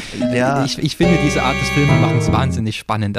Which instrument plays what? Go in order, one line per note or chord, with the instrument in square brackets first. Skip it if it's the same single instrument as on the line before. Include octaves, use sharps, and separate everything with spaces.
[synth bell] B3 D#5
[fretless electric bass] C2 F#3 [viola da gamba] G4 C#5 [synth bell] G#4 D5 G5
[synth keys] A2 D#3 E4 [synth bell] G5 B6
[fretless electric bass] F2 G#3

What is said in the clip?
Ja. Ich, ich finde diese Art des Filmemachens wahnsinnig spannend.